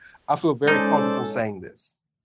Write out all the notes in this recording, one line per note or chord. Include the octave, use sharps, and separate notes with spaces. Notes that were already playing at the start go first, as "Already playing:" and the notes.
G#3 C#4 D#4 A4 C5 D5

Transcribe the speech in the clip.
I feel very comfortable saying this.